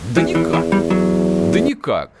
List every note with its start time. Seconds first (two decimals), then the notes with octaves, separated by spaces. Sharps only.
0.17 E2 E3
0.35 E3
0.53 E3
0.72 G3
0.90 F#3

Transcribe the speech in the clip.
Да никак. Да никак.